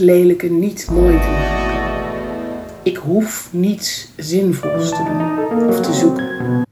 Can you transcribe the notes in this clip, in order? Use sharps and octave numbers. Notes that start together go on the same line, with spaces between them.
G#1 E2 B2 A3 F#4 D5 D#5
D5
E3
A5
D#4
D#4
A4
A#3
F#3
C4
G#6
B2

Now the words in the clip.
lelijke niet mooi te maken. Ik hoef niets zinvols te doen of te zoeken.